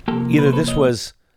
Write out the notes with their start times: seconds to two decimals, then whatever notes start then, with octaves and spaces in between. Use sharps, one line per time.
0.08 C3 F3 A#3 G4 A4
0.39 B4
0.46 C5
0.53 A4 B4
0.68 C#5 D#5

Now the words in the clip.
either this was